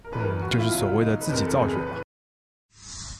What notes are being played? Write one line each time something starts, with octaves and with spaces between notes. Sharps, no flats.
A#4
A#1 A2 E3 B4
A#4
B4
F#4
F4
E4
C#2 B2 F#3 F4
D#4
B4
F#1 E2 C3 E3 A#4
A4
G#4
B4
A2 B4